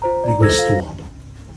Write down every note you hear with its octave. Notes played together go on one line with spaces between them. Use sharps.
F4 C5 A#5
D5 A#5
A4 C5 A#5 E6 G#6 A#6
F4 F5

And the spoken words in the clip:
di quest'uomo.